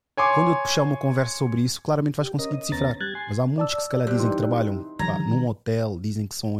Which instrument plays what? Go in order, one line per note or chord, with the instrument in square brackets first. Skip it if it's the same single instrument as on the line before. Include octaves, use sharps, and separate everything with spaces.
[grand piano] C#5 G#5 C6 D6
[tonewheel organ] G4
C#4 A#4 D#5
D#5
D#2 B3 C#4 A#5 A6
G3 F#6 G#6 A6
G#5 C6
[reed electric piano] D5 A5 E6
[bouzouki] C3 [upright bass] G3 [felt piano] F#6
[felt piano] E3 D#4 C6
[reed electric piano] D3 D#3 G3 [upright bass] F3 [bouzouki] A#5 [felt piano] G#6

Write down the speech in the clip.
Quando eu te puxar uma conversa sobre isso, claramente vais conseguir decifrar. Mas há muitos que se calhar dizem que trabalham pá, num hotel, dizem que são